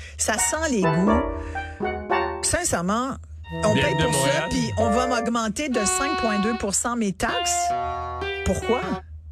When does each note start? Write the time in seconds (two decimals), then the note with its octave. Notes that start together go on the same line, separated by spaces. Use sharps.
0.38 F#5 A#5
0.82 E4 G4 A4 B4 A5
1.07 D4 E4 A#4 C#5 D5
1.55 G5
1.80 G#3 F#4 F#5
2.10 F4 G4 C#5 F#5 A5 A#5
3.49 E3 A#5
4.80 A4 D5 F5
5.73 F#4
7.28 F4
7.70 B2
8.21 G4
8.62 F#4
8.82 F#3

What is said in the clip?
ça sent les goûts. Sincèrement, on paye pour ça, puis on va m'augmenter de 5,2% mes taxes. Pourquoi?